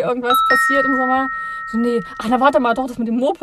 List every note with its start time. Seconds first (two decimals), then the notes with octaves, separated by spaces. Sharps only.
0.30 E6
0.50 A#6